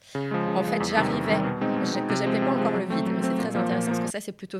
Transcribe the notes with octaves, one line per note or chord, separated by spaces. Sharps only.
C#3
F3 G#3
C#3
F3 G#3
E2
C3 D#3 G3
E2
C3 D#3 G3
B2
G#3 C4 D#4
B2
G#3 C4 D#4
C3
F3 G#3 C4
C3
F3 G#3 C4
F#3
A3 C4
F#3
A3 C4
A#2
F3 A#3
A#2
F3 A#3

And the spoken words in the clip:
en fait, j'arrivais, que j'appelais pas encore le vide, mais c'est très intéressant parce que ça, c'est plutôt